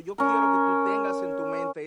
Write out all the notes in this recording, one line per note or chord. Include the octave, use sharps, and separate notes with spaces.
C#4 A#4